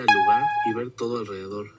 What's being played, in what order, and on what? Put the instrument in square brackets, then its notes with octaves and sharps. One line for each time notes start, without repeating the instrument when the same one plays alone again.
[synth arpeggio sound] G#5